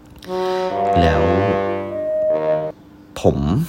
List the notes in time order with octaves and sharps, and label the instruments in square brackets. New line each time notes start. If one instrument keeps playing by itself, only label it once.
[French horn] F#3
[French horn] G2 [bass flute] F5
[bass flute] F4
D#5
[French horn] D#2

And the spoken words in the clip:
แล้วผม